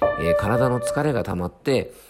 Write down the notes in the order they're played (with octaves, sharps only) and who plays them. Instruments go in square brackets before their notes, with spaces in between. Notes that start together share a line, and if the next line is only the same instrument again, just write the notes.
[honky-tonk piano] D5